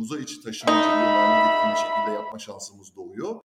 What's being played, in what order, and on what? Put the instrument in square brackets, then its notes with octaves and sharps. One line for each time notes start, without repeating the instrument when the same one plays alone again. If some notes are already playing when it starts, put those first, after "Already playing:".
[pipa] D#4 [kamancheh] E5 B5